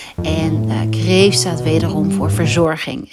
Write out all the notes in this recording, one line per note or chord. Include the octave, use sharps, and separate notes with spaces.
F2
G2
A2
B2
B2
A2
G2
G2
G2
A2
B2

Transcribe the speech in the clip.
En uh, kreef staat wederom voor verzorging.